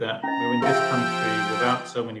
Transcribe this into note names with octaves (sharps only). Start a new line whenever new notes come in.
C#4 D#5 A#5
F3 G4 E5 F5 G5 E6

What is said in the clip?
that we're in this country without so many